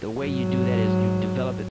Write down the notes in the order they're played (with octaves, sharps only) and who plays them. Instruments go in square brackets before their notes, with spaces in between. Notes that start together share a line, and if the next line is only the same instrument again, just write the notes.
[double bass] G#2 F#3